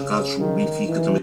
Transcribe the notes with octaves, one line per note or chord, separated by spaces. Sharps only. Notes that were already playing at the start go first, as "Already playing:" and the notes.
Already playing: C#3
D#3
E3